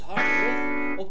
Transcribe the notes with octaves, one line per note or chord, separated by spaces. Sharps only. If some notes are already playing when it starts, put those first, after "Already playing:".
B3 C#4 D4 F#4 A4 B4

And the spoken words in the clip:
hart rig op